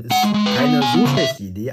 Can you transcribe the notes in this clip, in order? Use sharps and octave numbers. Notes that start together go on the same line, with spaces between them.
G#3 F#5
G#3
B4
B3
B3 G#5
C#3
E5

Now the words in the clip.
ist keine so schlechte Idee.